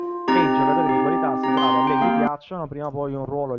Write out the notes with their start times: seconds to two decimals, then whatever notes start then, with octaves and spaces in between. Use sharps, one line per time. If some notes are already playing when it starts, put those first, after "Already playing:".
Already playing: F4
0.28 C4 D#4 G4 A#5
0.86 C4 D#4 G4
1.43 C4 D#4 G4 A#5
1.57 C6
1.72 A#5
1.87 G5
2.02 A#3 G4 F5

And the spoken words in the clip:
e i giocatori di qualità si sa, ad Allegri piacciono, prima o poi un ruolo